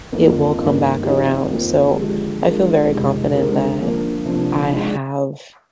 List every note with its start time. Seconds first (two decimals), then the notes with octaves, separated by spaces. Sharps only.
0.12 F2 D#3 A#3 F4
0.58 G2 D#3 A#3
1.04 F3 C4 D#4 G4
1.49 F2 D#3 A#3 F4 C5
1.95 D3 F3 G#3 D4 G4
2.42 G#3 D4 F4 A#4
2.87 F2 C3 D#3 G#3
3.33 D3 G#3 C4 G4 A#4
3.79 F3 A#3 D4
4.24 C3 F3 A#3 D4
4.70 G#3 D#4 G#4 D5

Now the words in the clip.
it will come back around so i feel very confident that i have